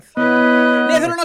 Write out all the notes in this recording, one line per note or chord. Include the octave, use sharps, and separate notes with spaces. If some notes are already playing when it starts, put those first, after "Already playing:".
B3 E4 B4 C#5 D#5 B5 F#6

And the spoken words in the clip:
θυμούμαι. Ναι, θέλω να